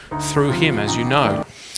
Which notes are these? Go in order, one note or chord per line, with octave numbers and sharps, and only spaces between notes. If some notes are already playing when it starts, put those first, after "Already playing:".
D2 D#4
C3 F3 F4
A1 D#4
D#3 A3 D5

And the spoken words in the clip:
through him, as you know.